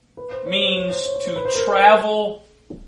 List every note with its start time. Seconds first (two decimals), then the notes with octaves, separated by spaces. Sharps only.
0.17 B4
0.32 C5
0.46 C#5
0.62 C5
0.77 C#5
0.91 C5
1.06 C#5
1.16 C#5
1.26 C5
1.36 B4
1.45 C5
1.55 A#4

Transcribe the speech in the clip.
means to travel